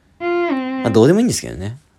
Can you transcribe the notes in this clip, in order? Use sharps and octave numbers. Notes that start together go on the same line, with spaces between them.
F4
C4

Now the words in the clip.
あ、どうでもいいんですけどね。